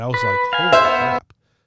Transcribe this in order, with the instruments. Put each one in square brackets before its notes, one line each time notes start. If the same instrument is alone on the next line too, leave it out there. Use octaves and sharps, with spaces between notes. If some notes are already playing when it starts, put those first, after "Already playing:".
[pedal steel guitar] B4
F5 G#5
[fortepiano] C5 E5
[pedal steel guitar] B3